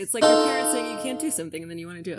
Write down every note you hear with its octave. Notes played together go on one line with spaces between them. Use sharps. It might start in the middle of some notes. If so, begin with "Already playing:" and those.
D#4 F4 A4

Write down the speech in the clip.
It's like your parents saying you can't do something and then you want to do